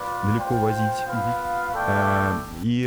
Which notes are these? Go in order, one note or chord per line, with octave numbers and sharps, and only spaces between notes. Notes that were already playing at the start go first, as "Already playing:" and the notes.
Already playing: F4 B4 D5
F4 C5 G5
B3 F4 B4 F5
A3 E4 A4 D5 G5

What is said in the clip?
далеко возить. Mm-hmm. И